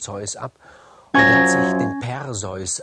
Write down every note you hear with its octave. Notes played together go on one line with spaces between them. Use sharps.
F#2 F3 F#3 C#4 G#5 C#6 G#6 A#6